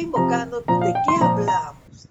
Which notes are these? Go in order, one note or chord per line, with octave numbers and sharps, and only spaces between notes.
C3 F3 A#5
A#2 F3 A#5
F5
G5
C6
A#2 F3 A#5
A#5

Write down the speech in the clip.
invocando de qué hablamos,